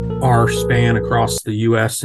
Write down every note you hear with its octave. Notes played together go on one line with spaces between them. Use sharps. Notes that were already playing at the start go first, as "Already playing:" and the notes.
Already playing: C2 A#2 F3 A#4
A4
G#4
B4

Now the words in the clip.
our span across the U.S.